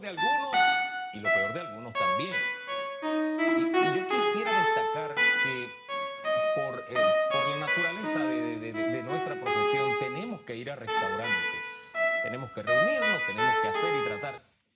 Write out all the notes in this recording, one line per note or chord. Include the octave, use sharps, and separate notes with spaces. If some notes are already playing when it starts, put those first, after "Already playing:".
A5
F#5
E5
C#5
B4
C#5
D#4
E4
F#4
G#4
A4
B4
C#5
D#5
D#5
C#5
B4
D#4
E4
F#4
G#4
A4
B4
E5
D#5
B4
A4
G#4